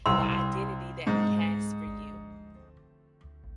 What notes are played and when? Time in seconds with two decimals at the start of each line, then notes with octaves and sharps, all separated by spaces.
0.06 C2 C6 E6
1.07 G#2